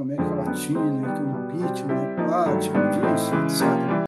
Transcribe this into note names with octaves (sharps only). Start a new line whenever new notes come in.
F2 D3 F3 G#3
D3 F#3 B3
G#3 C4 D#4
D#3 G3 B3
B2 G3 B3
B2 G3 C4
G3 C4 E4 G4
F3 A#3 D#4
G2 D#3 F#3 A3
G#2 D#3 G3 B3 D4
A2 E3 A3 C4 D#4
C#3 E3 G#3
C3 F3 A#3 C#4 F4
E3 G3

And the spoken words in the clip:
América Latina e que o impeachment é parte disso, etc.,